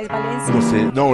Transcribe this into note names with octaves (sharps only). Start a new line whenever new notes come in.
C#3
E3 G3 A#3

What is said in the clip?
es Valencia. No sé, no,